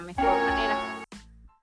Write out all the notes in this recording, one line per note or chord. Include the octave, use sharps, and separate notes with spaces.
F#2 A2 C#4 F4 A#4 C#5 G5 G#5